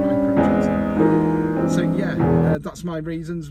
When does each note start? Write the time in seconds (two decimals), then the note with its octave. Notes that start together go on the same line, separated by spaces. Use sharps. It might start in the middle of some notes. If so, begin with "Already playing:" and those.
Already playing: G2 G3 C#4
0.37 E2 E3 G#3 C4
0.96 G#2 E3 A#3 F4
1.56 G2 E3 G#3 C4
2.17 E1 E2 E3